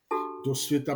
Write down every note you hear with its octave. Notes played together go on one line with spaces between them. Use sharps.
D4 F#4 G4 A4 A5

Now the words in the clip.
do světa,